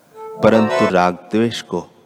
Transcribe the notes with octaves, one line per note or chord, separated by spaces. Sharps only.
A4
D3 F3 A3
F#4 C5 D5 A#5 E6
F2 A4 B4 C5 E5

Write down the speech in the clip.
परंतु राग द्वेष को